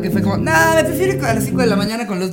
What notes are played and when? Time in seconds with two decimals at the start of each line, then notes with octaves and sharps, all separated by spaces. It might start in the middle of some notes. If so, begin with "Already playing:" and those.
Already playing: A#1 F3 G#3
0.13 G#2
0.36 C#2
0.59 G#3
0.82 C4
1.05 C#3
1.28 C2
1.52 F#3